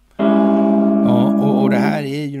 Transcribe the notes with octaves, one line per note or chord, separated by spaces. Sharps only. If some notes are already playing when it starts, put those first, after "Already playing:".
G3 G#3 C#4 E4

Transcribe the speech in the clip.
Ja, och, och det här är ju